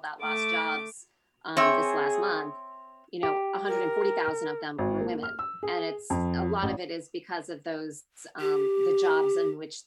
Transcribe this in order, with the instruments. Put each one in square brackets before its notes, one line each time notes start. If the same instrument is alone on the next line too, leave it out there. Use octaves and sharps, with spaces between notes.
[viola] A3 D6
[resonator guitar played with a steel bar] C4 C#5 E5 [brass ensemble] G#4
[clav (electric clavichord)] G4
[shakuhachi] A#4
[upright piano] G#1
A#3
F6
E6
G#4
F2
A1
[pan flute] G4